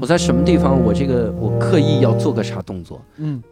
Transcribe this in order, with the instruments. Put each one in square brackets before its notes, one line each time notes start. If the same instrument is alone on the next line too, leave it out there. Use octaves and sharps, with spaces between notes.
[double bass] D#2 F3
A#2 G3